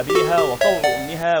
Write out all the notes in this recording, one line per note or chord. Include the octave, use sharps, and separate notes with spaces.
G4
F#4 A4
G4
C#5 E5
D5 F#5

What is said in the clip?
أبيها وطوع أمها